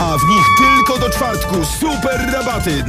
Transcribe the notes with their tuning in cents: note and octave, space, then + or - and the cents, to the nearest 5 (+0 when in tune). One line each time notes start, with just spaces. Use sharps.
C#6 +35
D5 +0
F5 +20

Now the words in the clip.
a w nich tylko do czwartku super rabaty